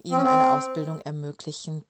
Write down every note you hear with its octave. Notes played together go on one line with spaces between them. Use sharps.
C4
C#4
C4